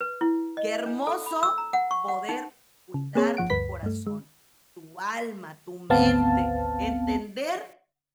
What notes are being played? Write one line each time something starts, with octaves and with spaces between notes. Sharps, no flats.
B4
E4
D#5
D4
A4
B5
E6
A#5
F#5
C#6
F#5
D#4
C#3
A#3 C4 G#4 C#5
G1 F3 F#5 D7
D2 G2 B4 B6
G2 A3
G#3
G#1 D2 B3 C4 F5 A5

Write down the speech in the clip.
Qué hermoso poder cuidar tu corazón, tu alma, tu mente, entender